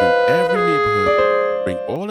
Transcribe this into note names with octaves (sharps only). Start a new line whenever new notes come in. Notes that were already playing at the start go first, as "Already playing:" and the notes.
Already playing: B4 C5 D#5 F5
B4
G#4
D5
C5